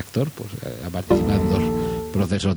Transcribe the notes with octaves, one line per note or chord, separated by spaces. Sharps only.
A#1 D#2 G3 F4 A4